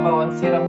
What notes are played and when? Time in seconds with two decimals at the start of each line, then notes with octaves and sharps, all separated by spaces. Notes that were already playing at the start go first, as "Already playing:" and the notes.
Already playing: D#3 A#3 F4
0.42 F3 C4 G4